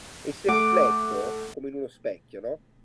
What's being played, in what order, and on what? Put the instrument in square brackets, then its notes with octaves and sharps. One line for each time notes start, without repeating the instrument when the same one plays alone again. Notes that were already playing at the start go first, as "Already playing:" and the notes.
[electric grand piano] A3 F#5 [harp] D6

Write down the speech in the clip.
e se rifletto come in uno specchio, no?